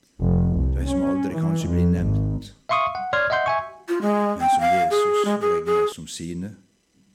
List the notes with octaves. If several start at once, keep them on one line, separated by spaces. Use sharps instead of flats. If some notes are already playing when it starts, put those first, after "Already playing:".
F1
C2
C#4
E3
F2
G#1
E5 F5 C6 C#6 D#6
F#5
C#5 D5 C6 F6 G#6
D#5 E5 F#5 C6 G6
E5 G#5 C#6
F4
G#3
G5
F5
G#4
G#3
G#4
G#4